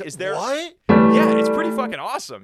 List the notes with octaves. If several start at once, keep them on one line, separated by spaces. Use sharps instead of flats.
E3 G3 A3